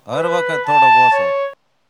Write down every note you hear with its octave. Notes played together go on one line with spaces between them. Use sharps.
B4
A5
C#5